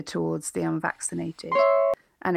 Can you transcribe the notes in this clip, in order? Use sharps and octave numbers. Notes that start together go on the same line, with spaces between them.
C#5 E5 C6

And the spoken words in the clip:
towards the unvaccinated. And